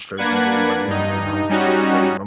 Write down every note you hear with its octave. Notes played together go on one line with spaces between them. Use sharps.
A#3 D4 B4 F#5 G#6
G2 D#4
G3 C#4 D#4 F#4